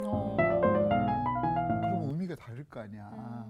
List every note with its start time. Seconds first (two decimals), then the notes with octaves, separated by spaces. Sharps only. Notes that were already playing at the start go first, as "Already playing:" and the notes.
Already playing: G#3 C5
0.12 A1
0.38 F3 E5
0.50 D5
0.63 G#2 C5
0.75 D5
0.91 B1 F5
1.08 G#5
1.17 B1
1.26 B5
1.35 F5
1.43 E3 G#5
1.56 F5
1.69 A2 F5
1.83 F5